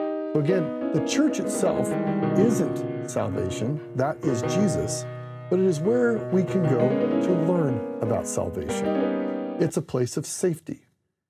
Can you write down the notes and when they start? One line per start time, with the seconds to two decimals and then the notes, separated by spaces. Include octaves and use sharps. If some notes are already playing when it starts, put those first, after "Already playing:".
Already playing: D#4 G4
0.49 B3 D#4
0.81 C#4 E4
0.96 A#3 C#4
1.12 C#4 E4
1.28 B3 D#4
1.44 G#3 B3
1.54 G3 A#3
1.65 E3 G#3
1.76 E3 G#3
1.86 E3
1.91 D#3 G3
2.07 D#3 G3
2.22 B2 D#3
2.38 A#2 C#3
2.48 B2
2.59 B2
3.28 C#3
3.33 B2
3.48 A#2
4.23 A#2
4.28 B2
4.43 B2 D#3
4.59 B2
5.85 A#2
6.01 A#2
6.16 B2
6.32 A#2
6.48 B2
6.64 B2 D#3
6.80 G#3 B3
6.90 A#3 C#4
7.00 B3 D#4
7.11 C#4 E4
7.27 B3 D#4
7.43 C#4
7.56 B3
7.68 A#3 C#4
8.05 G#3 B3
8.69 G3 A#3
8.84 D#4 G4
8.95 C#4
9.00 B3 D#4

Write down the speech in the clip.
So again, the church itself isn't salvation, that is Jesus, but it is where we can go to learn about salvation. It's a place of safety.